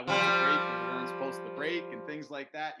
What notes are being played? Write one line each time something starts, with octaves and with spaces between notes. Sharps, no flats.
F3 G3